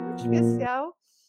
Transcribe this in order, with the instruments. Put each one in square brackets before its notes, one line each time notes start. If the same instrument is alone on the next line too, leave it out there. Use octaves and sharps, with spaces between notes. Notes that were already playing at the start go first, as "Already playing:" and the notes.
Already playing: [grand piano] F3 B3 F#4 A#4
[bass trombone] A#2